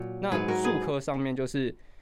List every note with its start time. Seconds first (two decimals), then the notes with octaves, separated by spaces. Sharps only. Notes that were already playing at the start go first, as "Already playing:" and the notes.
Already playing: A#2 F#3
0.31 G#2 F#3 G#4 B4
0.48 F#4 A#4
0.64 G#4 B4